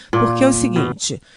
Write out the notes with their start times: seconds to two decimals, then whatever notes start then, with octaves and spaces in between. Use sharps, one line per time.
0.13 A#2
0.76 B2